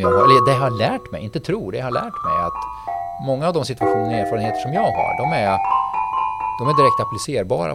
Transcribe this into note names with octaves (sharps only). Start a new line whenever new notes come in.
F#4 B4 D#6
E6
C#6 D#6
D6 E6
D6
C#6 D#6
A5 B5
F5 G5
D#4 G4 B4 F5 G5
D#5 F5
E5 F#5
F5 G5
A5
F#5 G#5
F#5 G#5
G5 A5
B5
A#5 C6
A5 B5
C6
A5 B5
A5 B5
C6
C#6
A#5 C6